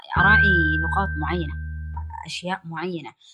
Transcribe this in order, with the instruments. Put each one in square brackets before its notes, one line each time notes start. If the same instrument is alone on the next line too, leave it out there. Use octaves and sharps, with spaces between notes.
[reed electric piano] D#2 G6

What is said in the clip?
أراعي نقاط معينة أشياء معينة.